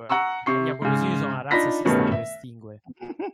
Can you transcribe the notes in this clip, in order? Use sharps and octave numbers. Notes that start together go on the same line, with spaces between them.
F#5 A#5 C#6 E6
C3 C#6 C7
G#2 C#3
D4 D#4 F4 B5 A#6 B6
G2 B2 D#3 A3 C#4
E5